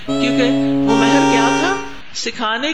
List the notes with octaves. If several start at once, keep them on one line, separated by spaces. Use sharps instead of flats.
C#3 E5
G4 A#4